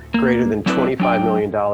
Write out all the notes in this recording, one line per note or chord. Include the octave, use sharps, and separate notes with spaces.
A#3
F#3 A3 C4 D4 E4 B4
F#3 D4 G5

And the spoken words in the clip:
greater than $25 million